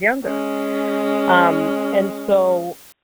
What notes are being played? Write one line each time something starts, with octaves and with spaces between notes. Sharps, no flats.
G#3 C#4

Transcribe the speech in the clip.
younger. Um and so